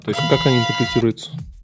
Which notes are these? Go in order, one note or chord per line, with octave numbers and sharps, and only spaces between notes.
F5 B5